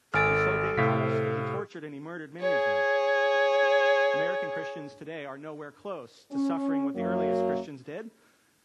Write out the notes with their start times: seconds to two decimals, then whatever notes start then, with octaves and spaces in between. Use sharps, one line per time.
0.14 G#1 A4 G#5 F6 A6 D7
0.77 A2 C3 F5 B6
2.40 G#4 C#5
6.32 C#4
6.96 F#2 F#3 A#3